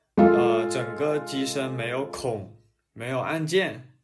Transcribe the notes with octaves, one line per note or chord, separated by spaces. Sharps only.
G#3 F4 A4